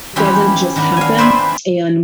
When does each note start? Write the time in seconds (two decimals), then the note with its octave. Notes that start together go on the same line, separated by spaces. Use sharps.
0.16 E3 C#4 G4 B5 C6
0.76 D#3 B3 D4
0.97 F5 G#5
1.17 B4 C5 D5 E5 G5 G#5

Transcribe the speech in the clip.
It doesn't just happen. And